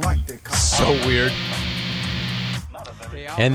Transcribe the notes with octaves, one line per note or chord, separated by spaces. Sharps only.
B1 F3